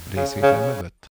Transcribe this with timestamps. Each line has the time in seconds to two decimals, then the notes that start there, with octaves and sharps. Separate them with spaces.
0.17 C#3
0.43 C#3